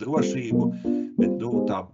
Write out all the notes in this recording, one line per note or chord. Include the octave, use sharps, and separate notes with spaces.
G3 C4 F4 A4
B2 F#3 A#3
B3 D4 F4
G3 C4 F4
G#3 B3 D#4 G4 C5